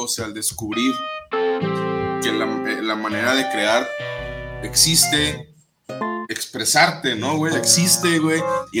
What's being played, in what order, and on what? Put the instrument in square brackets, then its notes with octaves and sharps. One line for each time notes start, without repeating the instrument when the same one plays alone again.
[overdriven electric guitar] D#5
[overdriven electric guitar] C4 A5 [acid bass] A4
[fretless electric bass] A2 E3 G3 [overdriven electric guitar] C4 [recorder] G4
[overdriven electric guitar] G#2 [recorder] D5
[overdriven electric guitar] G5
B2
[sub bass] G#1
[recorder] F5
[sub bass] D#2 [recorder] C5
[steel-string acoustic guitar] C3 D#5
[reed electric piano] A3 C6 A6 [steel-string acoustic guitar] F4
[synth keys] A2 F#3
[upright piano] A#2 C#5
D#6
[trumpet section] C#4 C5